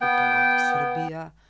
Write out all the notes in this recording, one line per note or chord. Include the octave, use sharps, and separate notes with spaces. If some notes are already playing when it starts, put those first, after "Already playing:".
B3 G5